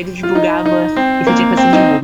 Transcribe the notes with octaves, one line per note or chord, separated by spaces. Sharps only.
F4
D#4
D#4
C4
A#3
C4
D#4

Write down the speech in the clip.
ele desbugava você tinha que fazer de novo.